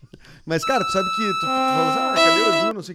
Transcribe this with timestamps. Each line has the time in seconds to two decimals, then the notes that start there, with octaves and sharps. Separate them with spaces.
0.63 E6
1.46 C4
2.16 E4 E5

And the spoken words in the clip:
Mas, cara, tu sabe que tu, tu falou assim, ah, cadê o Edu, não sei